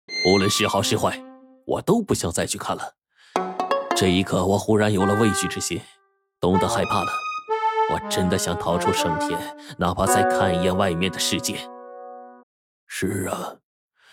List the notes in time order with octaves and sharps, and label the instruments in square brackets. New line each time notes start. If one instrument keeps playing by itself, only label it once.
[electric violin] C7
D6
C4
[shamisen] F#3
F#4
C#5
F4
[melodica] G4
[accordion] A4
A#2
D#6
A4
G#3
F3
A4
D4
[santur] B3 F#4 C#5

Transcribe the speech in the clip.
无论是好是坏。”我都不想再去看了。这一刻，我忽然有了畏惧之心，懂得害怕了。我真的想逃出升天，哪怕再看一眼外面的世界。是啊，